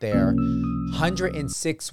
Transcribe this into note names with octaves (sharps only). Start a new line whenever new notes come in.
C#2 C3 F3 A#3 C#4 E6
E6
D#6